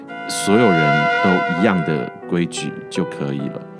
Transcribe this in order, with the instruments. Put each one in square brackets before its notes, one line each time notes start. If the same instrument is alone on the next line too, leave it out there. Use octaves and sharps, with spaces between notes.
[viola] B4 F5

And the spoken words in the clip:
所有人都一样的规矩就可以了。